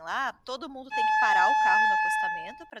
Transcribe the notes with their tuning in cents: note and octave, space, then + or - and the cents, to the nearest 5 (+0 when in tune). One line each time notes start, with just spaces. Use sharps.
A5 -35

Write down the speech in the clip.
lá, todo mundo tem que parar o carro no acostamento para